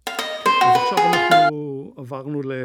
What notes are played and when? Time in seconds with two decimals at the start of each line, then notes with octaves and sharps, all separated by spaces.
0.07 F5
0.19 D#5
0.46 C5
0.61 F#4
0.75 B4
0.97 G#4
1.13 F4
1.31 F5